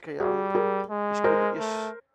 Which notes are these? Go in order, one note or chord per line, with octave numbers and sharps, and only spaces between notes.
G3 F#4 G#4
G#4 A#4
G#3
A#4 C5
A3